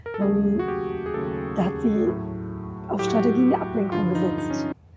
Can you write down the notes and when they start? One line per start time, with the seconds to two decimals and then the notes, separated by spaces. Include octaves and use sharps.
0.06 A#4
0.14 A4
0.22 D#2 C#3 F#3 A3 G#4
0.59 F#4
0.68 G4
1.06 G#4
1.14 D#2 C#3 F#3 A3 A4
1.60 G#4
2.07 A2 F#3 A3
2.99 A2 F#3 A3 G4
3.07 F#4
3.16 G4
3.92 G2 D3 F3 F4
4.15 D#4
4.38 D#4
4.50 C#4